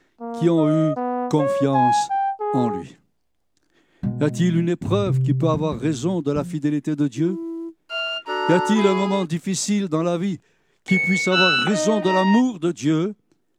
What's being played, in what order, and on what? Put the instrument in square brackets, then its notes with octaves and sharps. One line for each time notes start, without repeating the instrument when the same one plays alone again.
[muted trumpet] A#3
D#5
B3
C#5
G#5
G5
G#4
[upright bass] B2 G#3
C#2 A2
C3
F3
A#1
F3
[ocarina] E4
[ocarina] E5 [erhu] F6
[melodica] D4 A4 [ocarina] F#4 [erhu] A#5
[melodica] E4 [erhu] G#4
[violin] C#7
E6 F#6
D#4 D#5
A#5